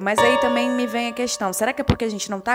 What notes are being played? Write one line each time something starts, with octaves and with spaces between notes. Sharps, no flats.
C#5 D5 A#5